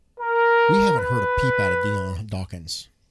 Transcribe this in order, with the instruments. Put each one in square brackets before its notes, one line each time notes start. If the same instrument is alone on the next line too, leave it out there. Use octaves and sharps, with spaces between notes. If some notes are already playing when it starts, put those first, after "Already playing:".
[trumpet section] A#4
B4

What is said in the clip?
We haven't heard a peep out of Dion Dawkins